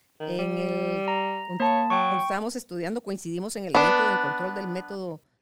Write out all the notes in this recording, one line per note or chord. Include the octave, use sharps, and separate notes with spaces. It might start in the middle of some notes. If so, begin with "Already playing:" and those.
D#3
G3
A#5
A#3 C#5 A5
F#3 G5 C#6
B3 D4